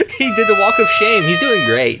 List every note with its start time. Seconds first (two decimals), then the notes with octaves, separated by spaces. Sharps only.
0.24 E5
1.20 D#5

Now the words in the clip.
He did the walk of shame. He's doing great.